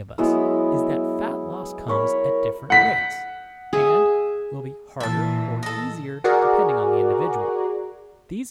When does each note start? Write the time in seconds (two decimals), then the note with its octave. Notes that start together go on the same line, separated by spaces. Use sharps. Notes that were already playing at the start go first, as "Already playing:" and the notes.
0.18 F#3 G#3 B3 E4
1.88 A#4 C#5 B5
2.70 F#5 B6
3.73 G#4 E5
5.00 A#2 E3 E5 A5
5.63 A4 D#5
6.24 F#4 G#4 A#4 D5